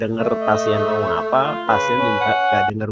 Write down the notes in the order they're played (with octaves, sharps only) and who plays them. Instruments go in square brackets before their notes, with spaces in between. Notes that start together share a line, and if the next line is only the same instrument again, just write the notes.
[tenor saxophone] A3
[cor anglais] D#5
F4
[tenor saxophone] C#3 [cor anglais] B4
[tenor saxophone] C#4
[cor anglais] F#5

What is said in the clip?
denger pasien ngomong apa, pasien juga nggak denger